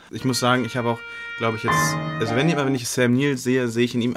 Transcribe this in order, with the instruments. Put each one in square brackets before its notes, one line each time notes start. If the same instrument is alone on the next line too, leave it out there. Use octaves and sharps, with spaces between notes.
[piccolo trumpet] A#4
[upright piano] F#1 D#3 E3 [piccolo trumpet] D#5 [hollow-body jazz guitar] C6 [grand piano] A6
[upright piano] D4 F5 G5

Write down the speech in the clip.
Ich muss sagen, ich habe auch, glaube ich, jetzt, also wenn immer, wenn ich Sam Neill sehe, sehe ich in ihm